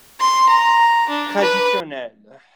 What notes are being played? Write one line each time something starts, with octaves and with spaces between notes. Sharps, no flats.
C6
A#5
D4
B4